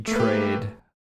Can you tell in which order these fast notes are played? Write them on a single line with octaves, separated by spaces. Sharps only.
A3 A#3 B4 G4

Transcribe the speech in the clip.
trade